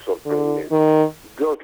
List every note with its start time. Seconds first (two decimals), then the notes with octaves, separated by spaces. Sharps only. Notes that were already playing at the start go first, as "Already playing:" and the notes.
0.26 D3
0.72 D#3